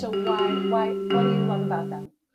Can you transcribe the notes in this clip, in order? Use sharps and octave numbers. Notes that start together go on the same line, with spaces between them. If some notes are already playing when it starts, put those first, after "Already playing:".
Already playing: G3 C#4
G4
F#4
G4
G3 C#4
D3 G3 C#4 G4